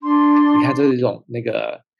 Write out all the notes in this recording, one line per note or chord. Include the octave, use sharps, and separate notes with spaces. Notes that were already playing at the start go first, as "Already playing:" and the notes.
D4 C6